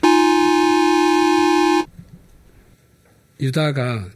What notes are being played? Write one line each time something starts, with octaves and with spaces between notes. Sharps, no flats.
D#4 F4 G#5